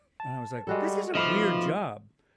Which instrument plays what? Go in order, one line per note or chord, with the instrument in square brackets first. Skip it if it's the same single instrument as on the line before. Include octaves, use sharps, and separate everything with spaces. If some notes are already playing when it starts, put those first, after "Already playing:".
[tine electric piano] A5
[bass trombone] G3 [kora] G#3 F#4 A4
[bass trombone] B1 [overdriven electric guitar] F3 [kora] A3 F5 [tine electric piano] D#5 B5 D6